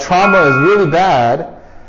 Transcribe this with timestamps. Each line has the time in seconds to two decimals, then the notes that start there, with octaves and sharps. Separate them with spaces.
0.22 C#6 E6 F6 C#7 D#7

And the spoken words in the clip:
trauma is really bad,